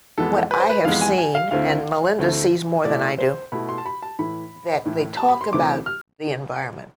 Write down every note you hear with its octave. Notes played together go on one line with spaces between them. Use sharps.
F2 E3 G#3 B3 A4
B4
C5
B4
F2 E3 G#3 B3 F5
G#5
G#5
F5
D2 D3 A3 C4 E4 F5
D2 D3 A3 C4 E4
B2 A3 E4 D5
C5
B2 A3 E4 B5
C6
A5
B5
A5
A2 E3 A3 E4 B5
A2 E3 A3 E4
A5
B5
C6
D2 C3 E3 A3 C4 D6
F6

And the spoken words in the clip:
what I have seen, and Melinda sees more than I do, that they talk about the environment.